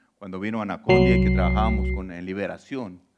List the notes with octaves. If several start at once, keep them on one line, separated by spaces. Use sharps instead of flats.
C2 F#3 C7